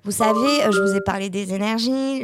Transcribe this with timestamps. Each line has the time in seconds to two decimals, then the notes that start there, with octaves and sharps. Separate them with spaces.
0.20 G#4 D5 D6
0.28 C6
0.36 D6
0.46 D#4 D#6
0.64 D#6
0.73 G4 D5 F6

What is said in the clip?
Vous savez, euh, je vous ai parlé des énergies.